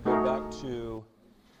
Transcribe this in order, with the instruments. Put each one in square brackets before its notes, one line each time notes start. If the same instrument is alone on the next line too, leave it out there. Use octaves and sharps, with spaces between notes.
[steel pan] A3 D#4 F#4 G#4 A#4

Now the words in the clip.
go back to